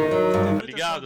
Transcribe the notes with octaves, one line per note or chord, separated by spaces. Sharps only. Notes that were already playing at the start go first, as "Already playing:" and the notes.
Already playing: D#3 D#4
F#3
G2